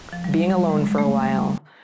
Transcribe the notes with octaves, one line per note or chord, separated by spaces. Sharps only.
F3
G3
F#3
G3
G#3
G#3
A3
G3